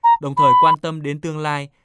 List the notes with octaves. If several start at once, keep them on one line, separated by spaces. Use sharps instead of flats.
A#5
B5